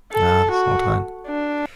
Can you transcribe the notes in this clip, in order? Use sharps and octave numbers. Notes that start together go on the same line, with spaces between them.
A4
F#4
D4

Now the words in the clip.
ja, das haut rein.